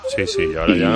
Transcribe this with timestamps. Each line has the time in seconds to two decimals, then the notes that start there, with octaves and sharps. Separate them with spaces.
0.04 C5
0.11 C#5
0.19 B4
0.26 A4
0.33 G4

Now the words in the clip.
Sí, sí, y ahora ya.